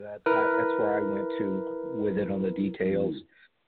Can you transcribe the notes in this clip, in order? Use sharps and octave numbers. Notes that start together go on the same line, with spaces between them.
E4 A#4 B4